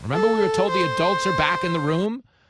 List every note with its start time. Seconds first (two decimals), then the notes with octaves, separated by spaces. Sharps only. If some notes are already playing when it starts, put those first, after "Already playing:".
0.13 A4
0.69 C5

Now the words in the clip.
Remember, we were told the adults are back in the room?